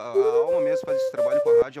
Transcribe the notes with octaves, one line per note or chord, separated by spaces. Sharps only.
G4
A4
A#4
C5
C5
D5
D5
A#4